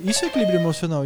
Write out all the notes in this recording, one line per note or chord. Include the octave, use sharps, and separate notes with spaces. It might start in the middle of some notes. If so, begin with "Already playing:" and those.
C#5
A5
C5
D#5